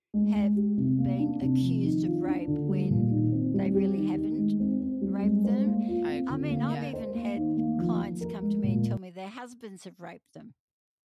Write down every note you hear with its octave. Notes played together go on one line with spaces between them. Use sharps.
G#3
G#3
G4
C3
A#3
D4
C3
F3
D#3
F4
D4
D3
G3
A#2
D#3
C4
G3
G4
D#3
D#3
G#3
C4
C4
G3
G#3
C5
A#3
F4
C4
D3
A#3
A#4
C5
A#3
D#3
A#3
F3
F3
A#4
G#3
A#2